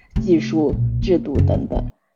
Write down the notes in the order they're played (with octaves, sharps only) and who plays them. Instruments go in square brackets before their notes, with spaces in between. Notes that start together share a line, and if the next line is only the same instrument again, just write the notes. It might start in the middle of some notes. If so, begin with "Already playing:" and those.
[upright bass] C3 A3
B1 A#2
A#3
F#2 C#3
F3
D#1 B3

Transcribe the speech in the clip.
技术、制度等等。